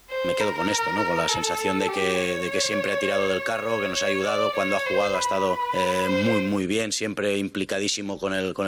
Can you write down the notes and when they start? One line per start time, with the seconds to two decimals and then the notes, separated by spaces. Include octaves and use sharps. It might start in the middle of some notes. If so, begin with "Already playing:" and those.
0.10 C5
0.40 A#4
1.29 A4
1.88 G4
2.18 C#5
3.66 C#5
3.96 C#5
4.26 D5
4.55 C#5
4.86 C5
5.15 B4
6.05 C5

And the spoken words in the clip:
me quedo con esto, ¿no? Con la sensación de que, de que siempre ha tirado del carro, que nos ha ayudado, cuando ha jugado ha estado eh, muy, muy bien, siempre implicadísimo con el, con